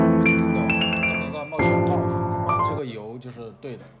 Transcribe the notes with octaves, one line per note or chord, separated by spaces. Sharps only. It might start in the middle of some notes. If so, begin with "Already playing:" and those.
Already playing: F2 E3 A3
D7
E7
F7
E7
D7
D7
A1 G2 F3 C7
D6
C6